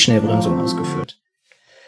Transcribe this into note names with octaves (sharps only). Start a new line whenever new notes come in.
A2 D4
F3 A#3
G3
A3 C4
F3
D3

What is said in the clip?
Schnellbremsung ausgeführt.